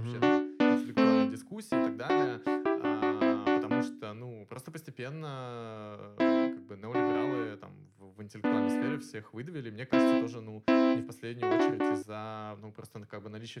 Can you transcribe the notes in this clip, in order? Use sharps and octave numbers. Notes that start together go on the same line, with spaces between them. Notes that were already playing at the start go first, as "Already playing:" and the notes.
D4 F#4
B3 D4
A3 C4
C4 E4
D4 F#4
D4 F#4
E4 G4
D4 F#4
D4 F#4
C4 E4
D4 F#4
B3 D4
C4 E4
D4 F#4
B3 D4
C4 E4
C4 E4
F#4
E4
D4 F#4
D4 F#4